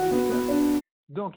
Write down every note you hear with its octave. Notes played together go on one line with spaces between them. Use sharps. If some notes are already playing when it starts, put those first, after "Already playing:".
Already playing: F#4
B3
B3
D4